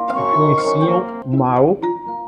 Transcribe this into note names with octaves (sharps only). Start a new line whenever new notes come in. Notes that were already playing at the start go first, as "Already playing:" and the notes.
Already playing: A#3
F#2 C#6
D#3
F#2
A#3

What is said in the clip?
influenciam mal,